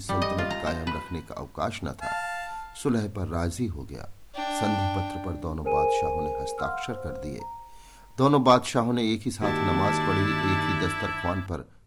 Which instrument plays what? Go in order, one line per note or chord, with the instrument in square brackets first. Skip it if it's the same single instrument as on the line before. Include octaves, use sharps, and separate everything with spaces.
[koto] G3
D#5
F4
A#5
C5
B4
[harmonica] F5 A5
[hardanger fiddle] D4 G5
[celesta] G#4 A#4 C5 G#5 D#7
F5 F#5 C6 E6 F6
C5
A#5
[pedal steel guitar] D#3 [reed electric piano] A#3 F#4 G4 [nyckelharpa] D4 A5 [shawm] E4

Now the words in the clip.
सल्तनत कायम रखने का अवकाश न था। सुलह पर राज़ी हो गया। संधि पत्र पर दोनों बादशाहों ने हस्ताक्षर कर दिए। दोनों बादशाहों ने एक ही साथ नमाज़ पढ़ी, एक ही दस्तरखान पर